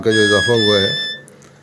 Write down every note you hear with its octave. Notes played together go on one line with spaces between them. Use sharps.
G#6
A6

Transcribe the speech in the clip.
کا جو اضافہ ہوا ہے